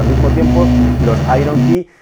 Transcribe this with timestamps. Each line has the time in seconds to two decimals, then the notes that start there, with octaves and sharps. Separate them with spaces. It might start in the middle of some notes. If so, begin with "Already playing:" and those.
Already playing: C#2 B2
0.41 C#2 B2 B3
0.99 D#2 C#3
1.55 C#3 B3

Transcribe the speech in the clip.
al mismo tiempo los Iron Key